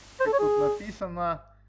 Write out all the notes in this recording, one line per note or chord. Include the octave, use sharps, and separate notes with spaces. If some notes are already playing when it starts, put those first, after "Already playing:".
C5
A4
C#5
G#4